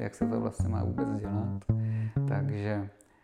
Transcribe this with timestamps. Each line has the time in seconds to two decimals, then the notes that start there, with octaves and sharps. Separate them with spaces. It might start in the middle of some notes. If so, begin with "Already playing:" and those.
0.22 A#3
0.59 F#2
0.98 C#4
1.25 G2
1.69 A2
2.16 C#3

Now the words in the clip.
jak se to vlastně má vůbec dělat. Takže